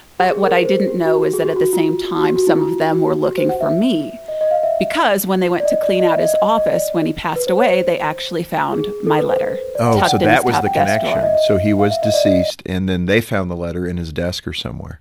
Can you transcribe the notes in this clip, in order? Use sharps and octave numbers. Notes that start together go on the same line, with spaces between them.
G4
G#4
A#4
C5
C5
G#4
G4
F#4
G4
G#4
G4
F#4
F4
F#4
G4
F#4
E4
F4
F#4
G4
C5
F#5
E5
D#5
D#5
F5
E5
D5
D#5
D5
D#5
E5
D#5
D#5
D#5
D5
B4
C5
C#5
C5
G#4
A4
B4
C5
D5
F#5
G5
F#5
F#5
F#5
F#5
G5
F5
E5
E5
D#5
D#5
F5
E5
D#5
D5
D#5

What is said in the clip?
But what I didn't know is that at the same time, some of them were looking for me. Because when they went to clean out his office when he passed away, they actually found my letter. Oh, so that was the connection. So he was deceased, and then they found the letter in his desk or somewhere.